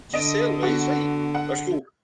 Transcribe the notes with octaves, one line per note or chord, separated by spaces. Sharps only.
D3 D#5 D7
B3 F#4 F#5
F#5